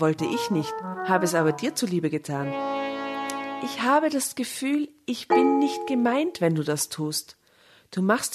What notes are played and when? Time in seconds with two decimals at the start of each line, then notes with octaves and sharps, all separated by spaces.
0.17 A#2
0.33 A#4
0.49 G#3
0.63 A4
0.81 F#3
0.96 F#4
1.15 D#4
1.32 E4
1.45 D3
2.40 D2 A2 C#4
5.30 F4 A4 G#5